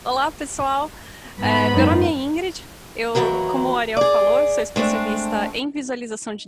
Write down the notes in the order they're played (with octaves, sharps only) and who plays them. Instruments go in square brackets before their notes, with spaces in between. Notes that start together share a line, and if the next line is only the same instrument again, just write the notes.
[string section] G#2 B3 B5
[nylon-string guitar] F#2 D#4
[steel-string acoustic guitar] D#2 A#2 E3 F#3 A#4
G#4 D5
G#3 A3 C4 D4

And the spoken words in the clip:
Olá, pessoal. É, meu nome é Ingrid, eu, como o Ariel falou, sou especialista em visualização de